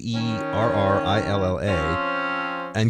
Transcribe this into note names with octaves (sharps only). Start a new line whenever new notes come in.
D#3 C#4
F3 C4 C#4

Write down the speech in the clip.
E R R I L L A, and